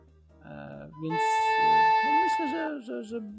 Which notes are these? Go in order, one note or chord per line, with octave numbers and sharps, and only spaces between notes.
A4 A5